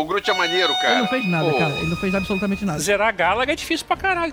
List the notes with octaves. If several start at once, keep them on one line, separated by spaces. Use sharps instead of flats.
F#5
D#6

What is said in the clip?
O Groot é maneiro, cara. Ele não fez nada, Pô, cara. Ele não fez absolutamente nada. Zerar a Galaga é difícil pra caralho.